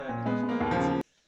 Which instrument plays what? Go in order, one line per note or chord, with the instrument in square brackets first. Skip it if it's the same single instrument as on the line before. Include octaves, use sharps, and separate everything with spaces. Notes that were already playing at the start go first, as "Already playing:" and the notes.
Already playing: [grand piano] C4 C#4
[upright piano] A#2
[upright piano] G#3 [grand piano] B3
[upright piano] G#3
[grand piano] A#3
[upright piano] D#2
[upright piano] C#3 [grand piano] F3